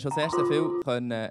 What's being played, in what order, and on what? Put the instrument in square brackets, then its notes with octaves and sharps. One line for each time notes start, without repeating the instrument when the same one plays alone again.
[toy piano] A#5
C6
F4 A4 C5 D6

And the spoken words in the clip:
schon sehr, sehr viel können,